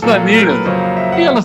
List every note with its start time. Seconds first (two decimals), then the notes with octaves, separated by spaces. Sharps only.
0.02 A#2 F#3 A#3 A4
0.34 A#4
0.49 B4
0.65 F2 C#3 F#3 A#3 C5
0.97 E5
1.12 F#5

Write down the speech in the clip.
famílias. E elas